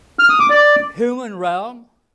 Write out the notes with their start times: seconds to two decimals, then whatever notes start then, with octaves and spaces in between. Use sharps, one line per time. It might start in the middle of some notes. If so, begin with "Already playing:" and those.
0.19 F6
0.29 D#6
0.40 D6
0.50 D5